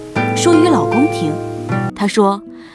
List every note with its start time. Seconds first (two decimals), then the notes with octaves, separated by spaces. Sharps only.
0.15 A2 G3 B3 G4
0.53 F4
0.92 G4
1.69 B2 G3